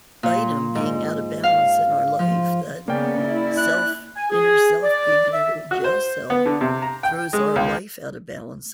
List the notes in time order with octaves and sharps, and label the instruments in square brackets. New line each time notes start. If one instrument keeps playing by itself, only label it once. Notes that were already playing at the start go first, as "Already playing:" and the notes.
[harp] A#2
G#2
F5
F3
[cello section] C#3 B3 [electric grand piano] A#3 C#4 G5 [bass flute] D5
[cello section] E4
[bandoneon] F#6
[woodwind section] G#5
G#4
D5
E5
[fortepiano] F#4
C5
B3
D3
C3
A#5
G5
G#3
C#2